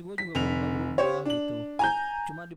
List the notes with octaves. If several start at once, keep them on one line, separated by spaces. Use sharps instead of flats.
B6
F1 F7
G4 C5 C#5
D4 F#7
G#5 A#5 G6